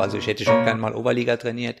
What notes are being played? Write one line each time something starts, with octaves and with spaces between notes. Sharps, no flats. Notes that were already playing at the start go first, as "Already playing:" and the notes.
Already playing: B2 A#3
B2 A#3 C#5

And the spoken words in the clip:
Also ich hätte schon gern mal Oberliga trainiert.